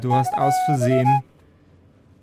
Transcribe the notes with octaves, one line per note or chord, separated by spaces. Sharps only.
G#5
F#5
G#5
F#5
D#5
E5
G#5